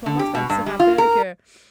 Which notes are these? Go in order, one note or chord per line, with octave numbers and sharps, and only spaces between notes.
D3
G4
B2
G2
G3
F4
A#4